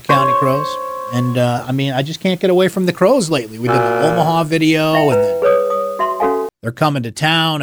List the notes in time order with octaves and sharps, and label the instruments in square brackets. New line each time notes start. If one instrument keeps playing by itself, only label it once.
[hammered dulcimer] C5 C#5
[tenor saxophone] A#2 [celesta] F#4 G#5 E6
[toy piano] E4 E5 G5
B4 A#5
G#4 B4 C#5 D#6
D#6
F#4 E5 C6
C#4 F#4 A4 F5 G#5